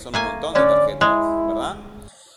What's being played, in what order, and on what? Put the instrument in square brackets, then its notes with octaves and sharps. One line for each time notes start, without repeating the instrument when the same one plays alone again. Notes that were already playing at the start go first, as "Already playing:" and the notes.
[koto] A3 A#3 G#5
[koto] D3 C#4 [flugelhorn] D5
[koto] G#3 [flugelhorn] E4